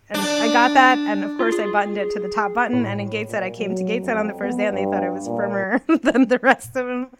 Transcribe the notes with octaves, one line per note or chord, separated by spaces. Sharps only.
D4
F4
G#4
A2
A#2
F#3
F2
B3
G2
A#2